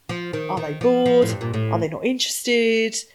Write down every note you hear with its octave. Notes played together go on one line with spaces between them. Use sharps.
F3
D#3
D#3
F3
F3
A2
G2
A#2
A2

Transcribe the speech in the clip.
are they bored? Are they not interested?